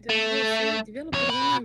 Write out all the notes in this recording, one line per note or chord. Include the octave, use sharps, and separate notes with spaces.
A3
F2 C#5
F#4 B5